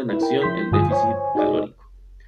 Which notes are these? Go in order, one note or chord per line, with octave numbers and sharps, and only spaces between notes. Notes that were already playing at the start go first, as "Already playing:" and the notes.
E4 B4
E4 A#4 G5
F3 E4 C6 G6 B6
G2 D3 F4 G#5 D#6
C5 C#5 G#5
D#4 F#4 G#4 C5 D5 D#5